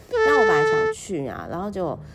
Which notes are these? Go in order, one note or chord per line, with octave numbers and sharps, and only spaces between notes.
B4
A4